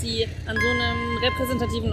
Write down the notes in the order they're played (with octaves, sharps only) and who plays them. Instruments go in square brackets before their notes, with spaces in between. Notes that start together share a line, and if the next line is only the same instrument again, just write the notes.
[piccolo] C6 [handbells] G#6 C7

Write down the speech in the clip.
sie an so einem repräsentativen